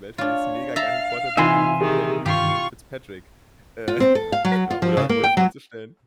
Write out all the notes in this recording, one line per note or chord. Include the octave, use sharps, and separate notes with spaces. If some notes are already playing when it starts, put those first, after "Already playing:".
D4 F4 C#5
E5 F5 A5 A#5
C3 E3 D#4 F4 E5 G#5 C6
D#3 G4 G#4
G2 D#3 F4 G4 C#6
F4
C4
A4
F5
F#3
F4
F3
C#3
A#3
G5
F#3